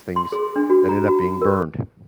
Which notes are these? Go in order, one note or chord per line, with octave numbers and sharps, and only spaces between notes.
C6
G#4
D4
F#4
A#5
F#4
A#4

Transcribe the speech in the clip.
things that end up being burned.